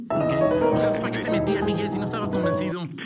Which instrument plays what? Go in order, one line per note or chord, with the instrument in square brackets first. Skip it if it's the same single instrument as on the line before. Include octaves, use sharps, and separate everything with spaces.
[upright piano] D#2 C#3 E3 E5
D#5
D#5
E1 D#2 D#3 C#5
B4
A#4
A#1 A#2 D#4
B1 A#2
D#4
E1 D#2 D#3 E4
G4
G#1 G2 E3 G#4
B1 B2
G1 G2 D#3
B4
C#5
D#3